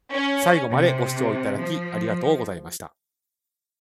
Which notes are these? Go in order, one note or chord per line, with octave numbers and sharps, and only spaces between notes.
C#4
C3
F3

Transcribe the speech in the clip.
最後までご視聴いただきありがとうございました。